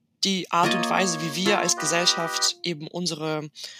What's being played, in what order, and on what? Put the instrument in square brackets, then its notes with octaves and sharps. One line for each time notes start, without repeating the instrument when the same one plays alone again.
[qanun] A#3 F4 D#5 [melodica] C#5
[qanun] F4 [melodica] A4 C#5
[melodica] G4 B4 D#5